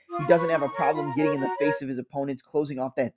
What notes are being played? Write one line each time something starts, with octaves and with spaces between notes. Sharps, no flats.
F4 D#6
C#6
B4 B5
C#6
D#4
A#4 C#5
F4 B5
A#5
A#4 C#5 G#5
C#6
F#4 A#5
A#4 C#5 B5
A#5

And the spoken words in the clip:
he doesn't have a problem getting in the face of his opponents, closing off that